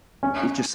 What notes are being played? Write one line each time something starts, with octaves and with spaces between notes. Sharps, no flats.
C#4